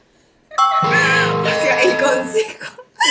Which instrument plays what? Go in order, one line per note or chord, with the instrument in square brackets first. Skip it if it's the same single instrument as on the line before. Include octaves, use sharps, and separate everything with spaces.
[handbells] G5 C#6 E6
[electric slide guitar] E3 G#4 A#4
A4 D#5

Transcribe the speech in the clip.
o sea, el consejo